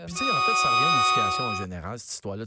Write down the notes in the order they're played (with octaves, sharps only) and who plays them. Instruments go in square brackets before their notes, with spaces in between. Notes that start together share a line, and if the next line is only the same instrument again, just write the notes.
[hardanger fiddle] F#4 D#6